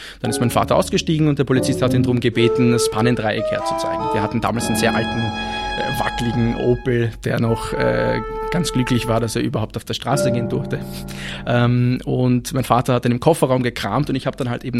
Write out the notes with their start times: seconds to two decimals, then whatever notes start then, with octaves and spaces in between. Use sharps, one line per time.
0.24 C#4 G#4 F#5
0.48 D#2 C#4
1.55 G2 E3 D4 F#4 C5
1.84 C#2 F#2 B2 C4
2.34 A4
3.38 D#5
3.59 E4 G5
3.99 D#4 A4 D#6
4.57 F1 F#2 A2 G#5
7.43 D1 A4
10.12 F#1 G2 F4 D5